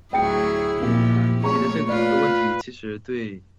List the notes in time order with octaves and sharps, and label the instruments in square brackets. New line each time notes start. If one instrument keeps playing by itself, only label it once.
[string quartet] D2 A2 F#3 [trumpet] E4 [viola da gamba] G#4 [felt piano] G5 C#7
[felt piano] A#2 [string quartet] F3 [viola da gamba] G4
[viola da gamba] A#2 C#5 [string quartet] A3 [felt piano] G#4 A#5 C#6
[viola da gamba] F4 [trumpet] B4 [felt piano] D5